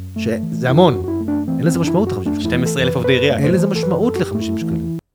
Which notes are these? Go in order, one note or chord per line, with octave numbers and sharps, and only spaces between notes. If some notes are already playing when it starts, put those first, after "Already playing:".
Already playing: F#2
A3
E3
F#2 E4
F#4
F#2
F#4
E4
A3
D4
E3 C4
C4
F#2
D4
E4
F#2
F#4
A3 D4
E4
E3
A4
F#2
B4
F#2 B4
A3
C5
E3
A4
F#2 B4
A4
F#2
F#4
G4
A3
E4
E3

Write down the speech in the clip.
שזה המון, אין לזה משמעות ל-50 שקלים. 12 אלף עובדי עירייה, אין כן? לזה משמעות ל-50 שקלים.